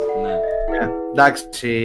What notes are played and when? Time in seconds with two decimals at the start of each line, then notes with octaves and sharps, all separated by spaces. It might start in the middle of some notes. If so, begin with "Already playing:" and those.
Already playing: F4 A4 D5
0.09 F#5
0.29 E5
0.43 D#5
0.48 E5
0.68 E4 G#4 B4 F#5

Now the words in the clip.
Ναι. Ε, εντάξει.